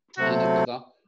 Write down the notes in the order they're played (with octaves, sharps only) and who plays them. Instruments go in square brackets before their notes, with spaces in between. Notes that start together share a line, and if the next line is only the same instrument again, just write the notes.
[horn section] C3 F#3 A3 F#4